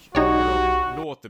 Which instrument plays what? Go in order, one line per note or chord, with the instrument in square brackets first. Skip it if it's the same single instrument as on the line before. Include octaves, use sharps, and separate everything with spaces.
[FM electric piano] B1 G4 [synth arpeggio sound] D#4 C#5 D5 [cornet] F#4